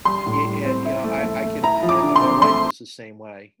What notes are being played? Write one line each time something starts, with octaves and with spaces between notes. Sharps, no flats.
G3 C6
A2
G3
C4
E4
A3
A3
A3
E4 A#5
F3
D6
D3
C6
C4
A3 C6